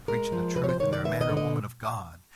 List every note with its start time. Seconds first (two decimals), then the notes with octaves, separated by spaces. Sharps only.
0.08 G#3 A#4
0.32 F3
0.56 C3 B4
0.64 C#5
0.69 C5
0.80 D#3 C#5
0.93 D5
1.04 B3 E5
1.21 D#5
1.29 D3
1.37 D#5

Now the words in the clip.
preaching the truth, and they're a man or woman of God.